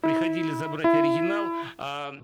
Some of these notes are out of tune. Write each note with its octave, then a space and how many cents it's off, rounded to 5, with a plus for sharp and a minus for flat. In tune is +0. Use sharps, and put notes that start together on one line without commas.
E4 -30
E4 +25